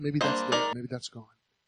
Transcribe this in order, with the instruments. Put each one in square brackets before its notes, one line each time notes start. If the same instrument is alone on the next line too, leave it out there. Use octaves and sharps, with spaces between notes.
[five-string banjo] G3 A#3 D4 C5 D#5
D#3 A#4 D5